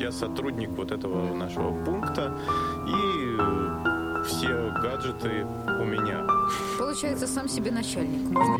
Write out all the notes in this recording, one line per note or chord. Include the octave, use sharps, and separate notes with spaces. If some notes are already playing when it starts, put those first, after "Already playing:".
Already playing: F2
E3
F2
F3
E2
D3 E6
E2 D6
G3 D6
E2 E6
E3 F6
E6
E2
F6
A#2 E6
A#2
G3 F6
E6
G3
D6
G3
F2
C3
F2
C6
A#2 A#5